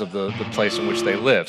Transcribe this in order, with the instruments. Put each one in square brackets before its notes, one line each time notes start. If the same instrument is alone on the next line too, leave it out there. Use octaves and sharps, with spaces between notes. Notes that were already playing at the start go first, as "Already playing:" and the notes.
[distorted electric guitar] G2 A#2
A2 D5
[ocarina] F4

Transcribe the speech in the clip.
of the, the place in which they live.